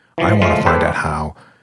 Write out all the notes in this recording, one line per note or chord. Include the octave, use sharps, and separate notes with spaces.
E3 F3
F3 G#3 A3 F4
G4 A4 B4 C5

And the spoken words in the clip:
I want to find out how